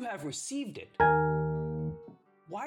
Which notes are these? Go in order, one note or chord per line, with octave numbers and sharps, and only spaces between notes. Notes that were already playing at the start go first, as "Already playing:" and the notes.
D#2 A#4 G#5